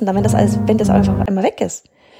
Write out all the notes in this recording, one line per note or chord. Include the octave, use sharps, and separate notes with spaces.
B1 G#2 C3 G#3 A#3
G1 D2 G3 G#3 B3